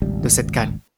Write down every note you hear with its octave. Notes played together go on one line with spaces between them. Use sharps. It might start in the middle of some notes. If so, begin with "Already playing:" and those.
D#1 G#1 C#2 G3